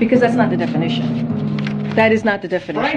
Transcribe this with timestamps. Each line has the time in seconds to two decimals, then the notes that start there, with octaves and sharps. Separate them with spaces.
0.14 B2 E3 A#3 C4
0.75 B2 D#3 A3 A#3
1.30 G#2 D3 G#3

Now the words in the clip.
Because that's not the definition. That is not the definition.